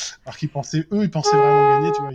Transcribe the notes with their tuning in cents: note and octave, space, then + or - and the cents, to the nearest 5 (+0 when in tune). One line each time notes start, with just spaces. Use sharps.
G#4 +15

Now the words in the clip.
Alors qu'ils pensaient eux ils pensaient vraiment gagner tu vois.